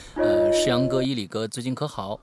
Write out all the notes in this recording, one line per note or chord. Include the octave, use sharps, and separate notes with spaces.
D#4 F4 C#5 D#5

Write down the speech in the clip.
呃，世阳哥、伊里哥最近可好？